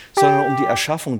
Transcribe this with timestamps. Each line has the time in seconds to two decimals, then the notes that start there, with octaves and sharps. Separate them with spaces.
0.17 G4